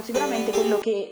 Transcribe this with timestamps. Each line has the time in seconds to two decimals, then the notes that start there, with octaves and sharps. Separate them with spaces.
0.15 G2 A4 B4
0.34 B3
0.53 G#3 G4 A4